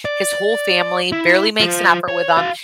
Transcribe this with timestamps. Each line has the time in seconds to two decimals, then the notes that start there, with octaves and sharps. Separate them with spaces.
0.05 D5
1.12 E4
1.60 F4 C5
2.08 C#5
2.37 F#4 F5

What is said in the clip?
his whole family, barely makes an effort with them.